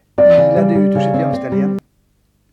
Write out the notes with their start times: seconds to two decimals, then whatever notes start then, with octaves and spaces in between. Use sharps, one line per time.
0.18 C4 D5
0.37 C#3
0.56 G3
0.75 G3
0.95 C#3
1.14 C4
1.33 C4
1.52 G3